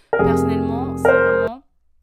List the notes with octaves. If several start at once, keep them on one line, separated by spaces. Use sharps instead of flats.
A#4
F1 F2 C3 G#4
A#4
C5